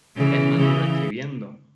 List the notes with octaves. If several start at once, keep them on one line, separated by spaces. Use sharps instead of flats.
C#3 E3
C#3 E3